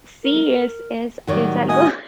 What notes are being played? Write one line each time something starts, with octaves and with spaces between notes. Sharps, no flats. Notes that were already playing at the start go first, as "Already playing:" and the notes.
A#4
A2 D#3 F#3 G3 F#4 C#5 D5
A3 F#4 D#5 F#5 G#5 D#6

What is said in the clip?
Sí, es, es, es algo